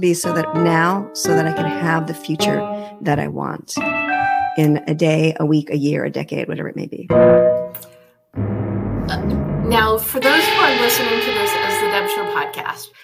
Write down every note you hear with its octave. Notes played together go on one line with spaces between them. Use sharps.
D#4
A4
G4
D4
G#3
D4 E5
F#5 G5 G6
A#2 F3 B4 D#5
C2 G#2 B2 G3
F#1 G2
E2 G2
D2 C#3 G#3
G1 D3 D#3 G3
D#2 D3
G#4 A4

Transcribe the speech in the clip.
be so that now, so that I can have the future that I want in a day, a week, a year, a decade, whatever it may be. Uh, now, for those who are listening to this as the Deb Show podcast,